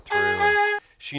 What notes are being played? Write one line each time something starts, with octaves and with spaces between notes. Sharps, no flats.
G#4
G#4